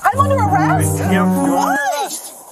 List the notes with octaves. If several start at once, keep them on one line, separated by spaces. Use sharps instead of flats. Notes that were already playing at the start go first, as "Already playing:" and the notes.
G2
D#3
G2
F#3
C#4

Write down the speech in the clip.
I'm under arrest. Right. Yep. You're Why? under arrest